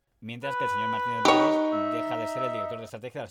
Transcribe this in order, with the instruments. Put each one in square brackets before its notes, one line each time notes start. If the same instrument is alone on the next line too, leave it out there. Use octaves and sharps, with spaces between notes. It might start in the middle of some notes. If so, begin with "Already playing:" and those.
[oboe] B4
[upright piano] D#4 [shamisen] G4 C#5
[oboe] E5